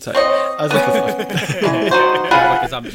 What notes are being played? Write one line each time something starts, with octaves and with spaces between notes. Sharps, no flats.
C4 C#5 D#5
B3 C#4
E3 G#3
D#4 F#4 C5
F4 G#4 F#5 B5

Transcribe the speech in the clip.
Zeit. Also pass auf. ja, aber gesamt,